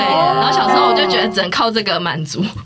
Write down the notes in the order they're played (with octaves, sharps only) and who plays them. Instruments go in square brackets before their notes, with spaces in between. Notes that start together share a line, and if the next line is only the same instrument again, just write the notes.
[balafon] D#3 [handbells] F6
[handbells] F#4 F5 G#5 [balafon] D5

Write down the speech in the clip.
然后小时候我就觉得只能靠这个满足